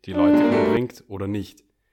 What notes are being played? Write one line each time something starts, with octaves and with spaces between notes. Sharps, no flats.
D4
F#3 G#3
A#3
G3 A3